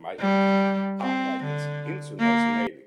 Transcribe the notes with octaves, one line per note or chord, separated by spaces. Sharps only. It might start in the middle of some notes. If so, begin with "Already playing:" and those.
G3
C4
D3
A#3